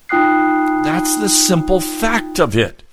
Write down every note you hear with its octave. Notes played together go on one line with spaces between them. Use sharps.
D#4 F4 G5 D#6 F#6 C7